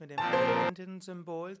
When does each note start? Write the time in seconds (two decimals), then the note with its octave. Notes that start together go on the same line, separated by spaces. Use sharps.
0.18 A#2 F3 C4 A5
0.33 C5
0.48 A#4